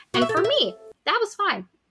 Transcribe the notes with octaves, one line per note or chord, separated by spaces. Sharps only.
F#4
E5
A4
G4
E5